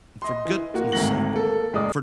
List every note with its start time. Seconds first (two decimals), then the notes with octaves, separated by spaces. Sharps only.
0.22 D#5 C6
0.45 E3
0.74 A#3 F#4
0.92 G#1 D2 G#2 A#6 F#7
1.33 A#3 A4
1.73 F#1 G#3 D5 D#6